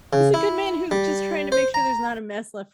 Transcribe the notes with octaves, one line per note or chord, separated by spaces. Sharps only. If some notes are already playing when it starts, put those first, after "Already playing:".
C#3
E4
G3
C5
A#5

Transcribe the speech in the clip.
He's a good man who's just trying to make sure there's not a mess left